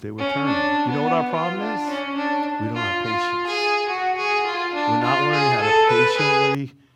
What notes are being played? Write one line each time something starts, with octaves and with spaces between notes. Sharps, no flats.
C#4
D4
B3
F4
D4
C#4
D4
F4
F4
G#4
F#4
G#4
F4
D4
F4
G#4
A4
B4
G#4